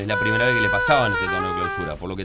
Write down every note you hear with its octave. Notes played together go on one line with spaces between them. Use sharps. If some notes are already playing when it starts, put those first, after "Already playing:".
B4
A#4
B4
A#4
G4
G#4
G#4
G4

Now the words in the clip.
Es la primera vez que le pasaba en este torneo de clausura, por lo que